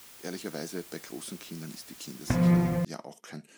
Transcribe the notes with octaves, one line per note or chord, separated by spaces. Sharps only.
G#1 B2 F3 B3